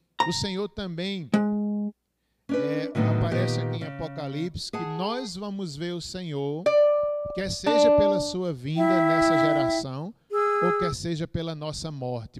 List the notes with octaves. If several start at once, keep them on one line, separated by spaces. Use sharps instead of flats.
A#5
G#3
C#4 D4 B4
A2 D3 D#3 F#3 B3 D4
A#2 D#3 B3 G4
C#3
G#4 F#5 A5
D5
D4
E4 E5 G5
G#4 E6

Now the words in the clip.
O Senhor também é, aparece aqui em Apocalipse que nós vamos ver o Senhor, quer seja pela sua vinda nessa geração, ou quer seja pela nossa morte.